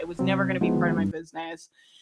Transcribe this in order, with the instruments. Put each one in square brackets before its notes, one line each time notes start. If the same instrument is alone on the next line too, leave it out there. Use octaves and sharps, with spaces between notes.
[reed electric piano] C3 F#3 C4
[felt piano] F3 G#3 B3 [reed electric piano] D#4 E4
[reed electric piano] D#3
[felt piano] G2 [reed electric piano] G3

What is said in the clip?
It was never going to be part of my business.